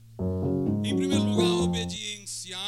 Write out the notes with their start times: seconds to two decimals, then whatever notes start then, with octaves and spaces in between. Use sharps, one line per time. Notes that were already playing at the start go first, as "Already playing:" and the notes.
0.19 F#2
0.42 C#3 F#3
0.66 G#2
0.89 F#3 C#4
1.12 G#2
1.36 F3 A3 F4
1.59 F2